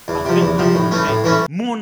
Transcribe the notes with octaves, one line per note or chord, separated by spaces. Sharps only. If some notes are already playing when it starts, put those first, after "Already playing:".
E2
C3 F3
E2
C3 F3
A2
E3 A3 C#4
A2
E3 A3 C#4